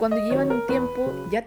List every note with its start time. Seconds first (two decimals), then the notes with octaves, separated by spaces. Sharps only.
0.11 D#5
0.30 D#3 F#3 C#5
0.50 A#4
0.69 E2 B4
1.06 C#3 F#3